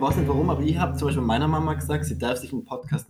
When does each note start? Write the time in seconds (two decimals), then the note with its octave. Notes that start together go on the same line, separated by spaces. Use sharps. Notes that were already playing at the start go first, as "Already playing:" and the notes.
0.10 E2 C#3 C4